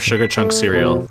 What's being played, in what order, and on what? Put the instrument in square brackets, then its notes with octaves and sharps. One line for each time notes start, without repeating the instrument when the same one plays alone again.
[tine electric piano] B6
[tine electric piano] A3 [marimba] A4
[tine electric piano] B2 F3